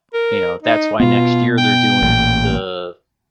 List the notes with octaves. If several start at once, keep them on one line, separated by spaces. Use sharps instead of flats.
A#4
D#4
B2 B3 F4
G5
A1 A#2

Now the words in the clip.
you know, that's why next year they're doing the